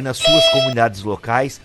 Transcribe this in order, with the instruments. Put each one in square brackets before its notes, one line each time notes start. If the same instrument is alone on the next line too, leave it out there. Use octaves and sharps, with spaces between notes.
[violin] E5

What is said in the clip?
nas suas comunidades locais locais.